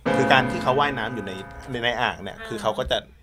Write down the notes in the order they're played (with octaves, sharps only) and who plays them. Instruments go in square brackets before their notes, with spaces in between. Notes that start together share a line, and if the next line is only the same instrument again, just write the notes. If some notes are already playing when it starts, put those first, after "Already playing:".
[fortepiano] A2 C#3 B3 C5